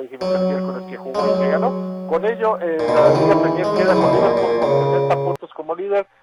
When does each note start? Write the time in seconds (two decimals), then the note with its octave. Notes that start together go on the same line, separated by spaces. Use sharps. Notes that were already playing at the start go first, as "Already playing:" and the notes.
0.21 F#3
1.15 G#3
1.19 F#3
2.79 A#2
2.88 B2
2.97 C#3
3.06 D#3
3.15 E3
3.64 G#3
3.76 F#3
3.88 E3
3.96 C#3
4.01 B2
4.13 A#2
4.37 A#2
4.62 C#3